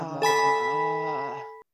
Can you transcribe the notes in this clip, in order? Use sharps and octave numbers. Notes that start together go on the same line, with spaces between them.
A4 G#5 B5 B6